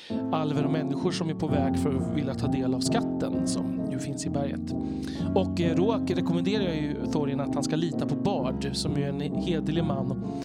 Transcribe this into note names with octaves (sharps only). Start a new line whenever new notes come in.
A2 A3 C4
C3 F3 A3 C#4 F4
A2 F#3 A3
F#1 F2 C3 F3 A3
A#1 A2 F3 A#3
F1 F2 C3
C3 F3 A3 D#4
A#1 A2 F#3 C4 D#4
C#3 A3 D#4 A4
F2 D#3 A#3
C#2 C3 D#3
F#2 D#3 A#3 C#4
C#3 F3 C4 D#4
A2 F#3 C4
C#2 C#3 A3 D#4
A#2 A3 C4
C3 D#3 A#3
A#2 A3 C4 D#4 F#4
C#2 C#3 F#3
F1 F2 C#3 F#3
C2 C3 D#3 A3
C2 A#2 F#3 A#3 F4
C#3 A3 C#4 F4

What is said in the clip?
alver och människor som är på väg för att vilja ta del av skatten som ju finns i berget. Och eh, Roak rekommenderar ju Thorin att han ska lita på Bard som är en hederlig man